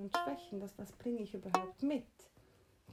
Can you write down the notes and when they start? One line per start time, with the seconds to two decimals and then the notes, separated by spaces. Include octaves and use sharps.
0.14 F4
1.54 F#4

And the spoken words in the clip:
und Schwächen, das, was bringe ich überhaupt mit.